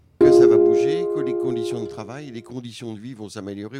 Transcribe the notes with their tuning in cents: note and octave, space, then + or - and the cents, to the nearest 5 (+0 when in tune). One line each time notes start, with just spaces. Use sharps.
F4 +0 G#4 -20 D#5 +0